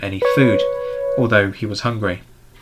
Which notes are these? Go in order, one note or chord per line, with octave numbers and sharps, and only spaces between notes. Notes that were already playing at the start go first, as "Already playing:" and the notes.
B4 C#5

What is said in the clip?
any food, although he was hungry.